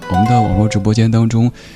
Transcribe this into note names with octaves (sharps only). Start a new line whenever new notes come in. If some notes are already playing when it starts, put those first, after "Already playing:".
B4
F#5
C5